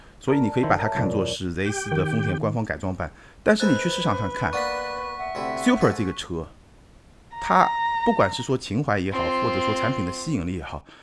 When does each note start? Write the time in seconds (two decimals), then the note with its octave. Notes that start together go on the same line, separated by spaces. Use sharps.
0.28 A#4 D5 A5
0.63 D#3 E4 C5
0.79 A#4 C#5 E5 A5
0.95 C2 F2 A#4 C#5 D5
1.65 G4 G5
1.92 D#3
3.60 D#4 A4 B4 C5 G#5 F#6
4.53 A#3 B3 D4 D5 C#6 B6
5.18 E5 F#5
5.35 D2 C3 E4
5.80 G#2 G#4 A4
7.36 A#5
9.12 C4 F4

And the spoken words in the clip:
所以你可以把它看作是 Z4 的丰田官方改装版。但是你去市场上看 Super 这个车，它。不管是说情怀也好，或者说产品的吸引力也好，